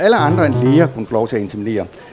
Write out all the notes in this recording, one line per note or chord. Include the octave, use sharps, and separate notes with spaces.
B2
A2
G#2
B2
C3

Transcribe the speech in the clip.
Alle andre end læger kunne få lov til at inseminere.